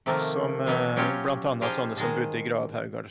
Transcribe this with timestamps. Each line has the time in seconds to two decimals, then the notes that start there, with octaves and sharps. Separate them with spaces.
0.06 C3 D#3 F3 A3 A#3
0.67 E3 F#3 B3 F5
0.96 F#3 C#4 F4 G4 C5 C#5
1.61 F3 D#4 F4 G4 G#4
1.97 D#3 G#3 G#4 D#5 A5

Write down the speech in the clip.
som eh, bl.a. sånne som bodde i gravhauger.